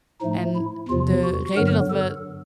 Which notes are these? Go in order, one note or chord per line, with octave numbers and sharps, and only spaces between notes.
A2 F3 A3 D#4
E4
E2 C3 F3 F4
F#4
G2 D3 F#3 B3 A#4
A4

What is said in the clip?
En de reden dat we